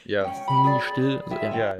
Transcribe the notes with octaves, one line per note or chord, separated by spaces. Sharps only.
C#4 G5
B5
G#4 D5
F4 G#4 E5 G5
C#5 G5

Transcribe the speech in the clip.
Ja. es ist nie still. Also ja, Ja,